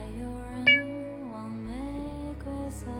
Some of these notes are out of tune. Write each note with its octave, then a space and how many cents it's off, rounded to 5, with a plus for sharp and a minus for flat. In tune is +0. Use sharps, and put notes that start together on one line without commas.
C#5 +45